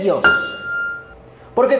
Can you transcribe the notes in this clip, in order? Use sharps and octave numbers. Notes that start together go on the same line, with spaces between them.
F6